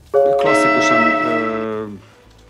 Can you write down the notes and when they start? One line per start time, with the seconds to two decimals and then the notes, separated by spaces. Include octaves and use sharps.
0.14 G#4 C#5 F5
0.43 D#4 E5